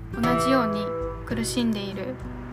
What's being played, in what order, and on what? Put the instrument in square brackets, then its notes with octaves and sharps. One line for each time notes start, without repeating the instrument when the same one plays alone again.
[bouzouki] E3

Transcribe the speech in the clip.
同じように苦しんでいる